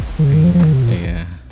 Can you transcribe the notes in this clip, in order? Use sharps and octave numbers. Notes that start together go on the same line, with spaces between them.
D#3
C#3
D#3
F3
F3
D#3
C3
A#2